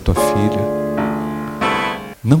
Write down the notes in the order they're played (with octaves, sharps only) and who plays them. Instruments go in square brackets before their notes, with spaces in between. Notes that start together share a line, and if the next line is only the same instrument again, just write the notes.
[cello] D2 [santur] F4 G#4 D5 [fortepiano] C#5
[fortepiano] A1
[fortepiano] C2 [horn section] A3 B3 E4